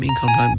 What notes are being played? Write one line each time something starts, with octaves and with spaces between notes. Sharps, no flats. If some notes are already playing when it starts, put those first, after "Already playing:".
A#5
G#5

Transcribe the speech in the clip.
income plan